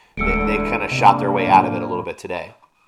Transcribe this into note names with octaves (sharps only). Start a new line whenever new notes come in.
D1 E2 D3 G#3 A3 E6 C#7 D7
F2 C3 A#3 D4
A2 F#3